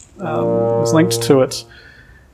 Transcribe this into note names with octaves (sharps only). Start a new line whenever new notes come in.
A#2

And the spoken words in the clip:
um, was linked to it.